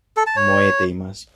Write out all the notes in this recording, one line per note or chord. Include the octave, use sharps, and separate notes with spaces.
A4
A5
C#5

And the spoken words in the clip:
燃えています。